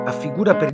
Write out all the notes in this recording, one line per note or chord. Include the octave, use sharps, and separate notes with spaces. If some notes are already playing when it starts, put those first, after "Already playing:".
Already playing: B2 G#3 B3
G#3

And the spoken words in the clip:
a figura per